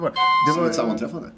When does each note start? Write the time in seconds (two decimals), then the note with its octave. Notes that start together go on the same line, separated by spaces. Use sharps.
0.17 F#5 C6
0.54 E3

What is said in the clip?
Var, det Som var, ett sammanträffande.